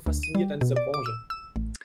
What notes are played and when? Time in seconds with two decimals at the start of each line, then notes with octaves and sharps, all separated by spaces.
0.06 D2
0.23 D#7
0.35 G3
0.61 B2
0.76 D5
0.94 D6
1.06 E6
1.30 E6
1.56 A1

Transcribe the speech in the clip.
fasziniert an dieser Branche.